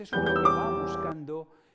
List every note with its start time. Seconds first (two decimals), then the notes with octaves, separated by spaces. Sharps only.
0.12 E2 E3 G3 B3 G6
0.26 G6
0.36 E6
0.45 D6